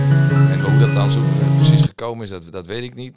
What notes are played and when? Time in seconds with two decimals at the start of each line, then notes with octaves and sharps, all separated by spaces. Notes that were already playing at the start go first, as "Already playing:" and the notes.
Already playing: C#3 B3 G#6
0.10 E3 F#6
0.30 C#3
0.36 E6
0.48 C#3
0.60 F#6
0.66 C#3
0.84 C#3 D#6
1.04 A#3
1.23 E3
1.40 C#3
1.60 D#3